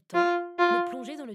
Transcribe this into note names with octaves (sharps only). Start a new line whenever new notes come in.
F4
F4